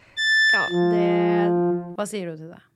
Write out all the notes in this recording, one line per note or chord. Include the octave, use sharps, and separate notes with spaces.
A6
F3